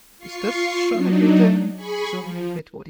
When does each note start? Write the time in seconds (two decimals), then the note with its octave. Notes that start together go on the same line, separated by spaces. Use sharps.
0.18 F4 C#6 C7
0.90 F#3 D4 D#4
1.75 G#4 G#5 B5 C#6
2.18 F3